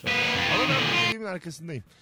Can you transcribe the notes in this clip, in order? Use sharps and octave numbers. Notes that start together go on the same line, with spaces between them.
A#3 B4
F2
D#3
A#2 D3
F4